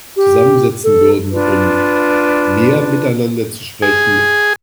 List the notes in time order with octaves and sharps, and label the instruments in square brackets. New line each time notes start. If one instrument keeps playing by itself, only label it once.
[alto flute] G4
A4
[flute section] D4 F4 B4
[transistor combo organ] G#4